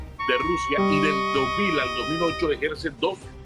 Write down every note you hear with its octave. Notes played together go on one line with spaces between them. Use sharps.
A#5 C#6
G3 D#5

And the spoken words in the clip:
de Rusia y del 2000 al 2008 ejerce dos